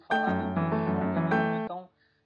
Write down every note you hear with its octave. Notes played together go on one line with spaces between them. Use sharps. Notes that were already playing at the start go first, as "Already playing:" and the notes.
A3 G5 G6
F#2
F#2
E3
A3
F#2
F#2
E3
A3 G5 G6